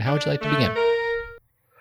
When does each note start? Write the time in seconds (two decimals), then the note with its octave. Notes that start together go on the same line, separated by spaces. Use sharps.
0.06 D4
0.42 A3
0.76 A#4